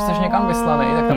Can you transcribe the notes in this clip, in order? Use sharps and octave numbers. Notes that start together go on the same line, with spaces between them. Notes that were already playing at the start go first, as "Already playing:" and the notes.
Already playing: G#3
A#3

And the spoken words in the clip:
seš někam vyslaný, tak tam